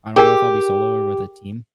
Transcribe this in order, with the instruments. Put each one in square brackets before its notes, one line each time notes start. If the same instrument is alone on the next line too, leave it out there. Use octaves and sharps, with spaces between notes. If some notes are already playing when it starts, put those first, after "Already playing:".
[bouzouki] G4 [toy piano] G#4 A#4 G5